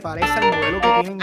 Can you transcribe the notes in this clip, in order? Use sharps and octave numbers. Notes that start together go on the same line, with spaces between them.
D4 A4
A#4
D4
C#5
A#3 A#4